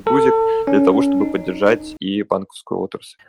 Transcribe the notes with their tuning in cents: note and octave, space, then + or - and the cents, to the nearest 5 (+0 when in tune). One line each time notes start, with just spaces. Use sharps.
A4 +30
C#4 +15
D#4 -15